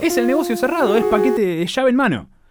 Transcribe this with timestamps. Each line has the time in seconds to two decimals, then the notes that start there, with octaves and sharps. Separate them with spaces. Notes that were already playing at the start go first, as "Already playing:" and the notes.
0.10 F4
0.80 F#4
0.87 G#4
0.95 F#4
1.02 G#4
1.10 F#4
1.18 G#4